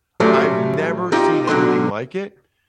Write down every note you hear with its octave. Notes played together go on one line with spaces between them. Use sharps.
A2 F#3 G3 A3 C#4 C5
C4 D#4 F4 G4 D#5
B2 D3 F#3 C6